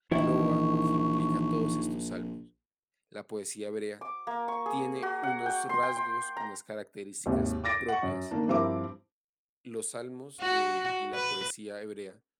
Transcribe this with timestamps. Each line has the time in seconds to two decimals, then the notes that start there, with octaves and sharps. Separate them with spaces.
0.11 A#1 D#3 E3 E4 C#6
4.01 D6
4.27 A#3
4.48 C#6
4.66 G#4
5.03 F#4
5.23 F#5
5.46 G5
5.69 C6
5.83 G5
5.97 C6
6.37 A#5
7.26 G#1 D#2 C3
7.64 D6 A6 A#6 D7
7.88 F#5 C#6
8.03 F#2
8.31 D#3 A#3 D4
8.48 G2 F3 C4 E4 A#4 D6
10.41 F#4
11.15 B4